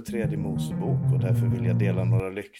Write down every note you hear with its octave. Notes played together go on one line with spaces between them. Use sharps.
G#3
D#3
A#3
D#3
F3
C3
C3
A#2
A#2
A#2
F3
F3
A#2